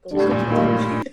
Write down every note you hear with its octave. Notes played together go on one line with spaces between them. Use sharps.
D3 G3 D4
A2
A#1 A#2
D#2 A2 D#3 A#3 F4
G2
A2